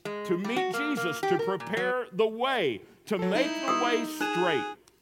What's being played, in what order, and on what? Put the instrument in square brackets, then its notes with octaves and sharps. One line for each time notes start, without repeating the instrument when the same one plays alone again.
[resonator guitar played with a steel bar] G#3
G3
F#4
A#3
A#3
G4
A#4
A#2
F#3
[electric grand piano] F#3 A4
[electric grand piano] D#4 [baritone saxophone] E4
[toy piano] G4 D#6 E6
[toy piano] D#4 [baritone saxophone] G#4 [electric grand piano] F#6 E7